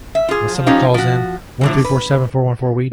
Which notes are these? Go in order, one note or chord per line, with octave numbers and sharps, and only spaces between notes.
E5
F4 G#4
C#4 D#4 F4 G4
F3 F#4
A2 D3 F#3
B4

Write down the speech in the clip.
Unless someone Um, calls in. One three four seven four one four weed.